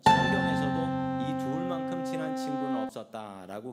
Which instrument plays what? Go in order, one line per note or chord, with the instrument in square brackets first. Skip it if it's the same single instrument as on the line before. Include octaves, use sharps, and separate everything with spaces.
[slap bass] F#1 E2 [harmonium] C4 [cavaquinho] A5